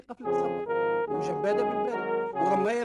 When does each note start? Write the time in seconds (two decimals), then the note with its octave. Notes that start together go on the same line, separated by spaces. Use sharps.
0.23 F2 C#3 F3 G#4
0.65 G#1 G#2 F3 A#4
1.07 D#2 C#3 F#3 G#4
1.48 F#2 D#3 G#3 G#4
1.91 G#1 G#2 F#3 A#4
2.32 C#3 F#3 G#4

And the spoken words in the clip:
قفلة الصبت وجبادة بالبارد ورماية